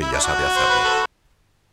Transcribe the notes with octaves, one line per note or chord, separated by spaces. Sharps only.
E4
D4
F#4
C5
B4
A4